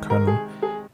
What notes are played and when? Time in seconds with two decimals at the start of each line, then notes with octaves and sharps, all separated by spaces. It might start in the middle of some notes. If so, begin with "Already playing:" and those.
Already playing: C3 D#3 G#3
0.10 A#4
0.27 G#4
0.62 G#4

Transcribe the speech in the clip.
können